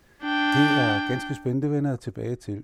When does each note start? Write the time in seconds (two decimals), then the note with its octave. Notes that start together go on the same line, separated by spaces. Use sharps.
0.23 D4 G5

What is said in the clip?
Det er ganske spændende, det vender jeg tilbage til.